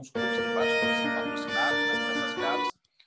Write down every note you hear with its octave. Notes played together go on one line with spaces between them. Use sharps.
A#3 D5
A#3
A#4 D#5
A#3
D4
D4
D4 D5
A#4
A#3
D4
F#4 B4